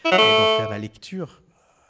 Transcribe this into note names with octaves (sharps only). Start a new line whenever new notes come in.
E4
F#3
A3